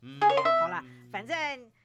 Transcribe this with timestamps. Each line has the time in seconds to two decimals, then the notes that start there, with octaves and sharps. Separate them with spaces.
0.22 G#4
0.29 C#5
0.37 C6
0.45 E5